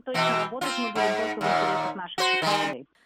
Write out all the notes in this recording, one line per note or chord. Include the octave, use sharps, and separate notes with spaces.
B2 E3 C4
C4 C#4 F4
G#2
D#2 A#2
F#4 C5
D#3 G3